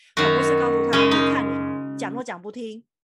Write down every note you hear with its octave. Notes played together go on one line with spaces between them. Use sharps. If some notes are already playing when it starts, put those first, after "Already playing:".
F#2 D#3 F#3 F#4
F#2 C#3 G#3 C#4
D#4